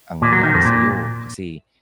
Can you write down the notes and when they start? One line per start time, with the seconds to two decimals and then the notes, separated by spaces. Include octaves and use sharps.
0.22 A#2
0.33 F#3
0.43 D#3
0.54 F2
0.65 A#2